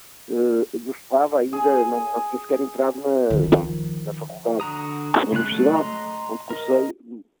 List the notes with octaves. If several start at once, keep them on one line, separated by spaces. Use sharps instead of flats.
G#4
D#3 F3
D3 F#4 A#5 D#6
C#3 G#3 C#5 F#6
F#3 A3
D#5 A#5 C6
A#4 D#5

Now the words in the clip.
eh, eu estava ainda, não, não tinha sequer entrado na, na faculdade, na universidade, onde cursei,